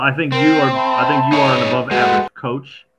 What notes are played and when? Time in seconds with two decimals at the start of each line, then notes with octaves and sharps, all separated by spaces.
0.32 C4 A#4
0.74 E5 A5 B5
1.32 D#4 G#4 C#5
1.91 G#3 A3 F#4 B4 F#5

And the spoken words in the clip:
I think you are. I think you are an above average coach.